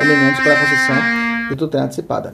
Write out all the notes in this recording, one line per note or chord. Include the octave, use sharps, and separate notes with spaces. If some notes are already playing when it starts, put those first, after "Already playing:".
Already playing: C4
C4
A#3